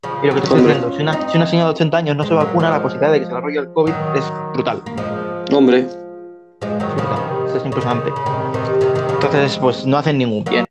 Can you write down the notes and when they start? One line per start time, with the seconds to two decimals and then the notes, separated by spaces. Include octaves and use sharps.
0.03 C#3 F3
0.31 D#3 F#3
0.43 C#4
0.50 D#4
0.58 C#4 F4
1.13 C4 D#4
2.22 G#3 C4
2.40 F#3 A#3
2.60 F3 G#3
3.87 D#3 F#3
4.86 A#3
4.98 F3 G#3
6.61 F3 G#3
6.80 D#3 F#3
6.98 C#3 F3
7.16 C3 D#3
7.72 C#3
7.81 D#3
7.91 C#3
8.16 C#3
8.26 C3 D#3
8.54 C3 D#3
8.81 C3 D#3
8.95 C3 D#3
9.09 C#3 F3
9.22 G#3 C4
10.46 F#3 A#3